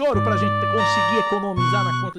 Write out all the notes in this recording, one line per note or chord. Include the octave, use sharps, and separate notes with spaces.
G#2 D5
A#5
B2 C#6 F#6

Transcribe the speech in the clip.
ouro para a gente conseguir economizar na conta